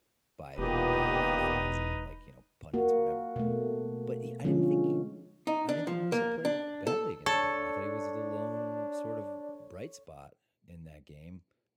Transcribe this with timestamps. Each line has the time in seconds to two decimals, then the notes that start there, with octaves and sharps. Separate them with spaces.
0.58 E1 A#2 B3 D#4 G4 B4
2.74 A#3 F#4
3.36 B2 A3
4.44 D3 F3 G#3 C#4
5.47 D#4
5.69 D4
5.87 F3
6.12 A#3
6.45 D4
6.87 A4
7.26 D4 A4 C#5